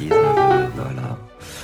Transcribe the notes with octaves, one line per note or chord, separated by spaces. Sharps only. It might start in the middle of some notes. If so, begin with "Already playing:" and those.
A4
G#4
G4
F#4